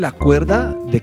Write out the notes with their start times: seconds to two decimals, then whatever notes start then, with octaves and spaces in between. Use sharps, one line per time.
0.21 D2 C6
0.48 F4 E5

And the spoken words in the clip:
la cuerda de